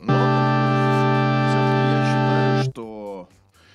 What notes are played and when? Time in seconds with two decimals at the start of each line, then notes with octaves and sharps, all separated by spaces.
0.09 C3 A3 D4 G4